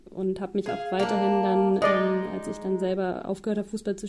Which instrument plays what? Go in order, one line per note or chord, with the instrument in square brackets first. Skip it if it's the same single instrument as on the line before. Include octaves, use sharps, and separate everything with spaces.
[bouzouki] G#4 F5
A#3 D4
[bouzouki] G#3 D#4 [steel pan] D5 D#5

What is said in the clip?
Und habe mich auch weiterhin dann, ähm, als ich dann selber aufgehört habe, Fußball zu